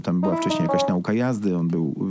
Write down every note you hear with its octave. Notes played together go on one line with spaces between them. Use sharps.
D#4
E4
D#4
C#4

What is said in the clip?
Tam była wcześniej jakaś nauka jazdy, on był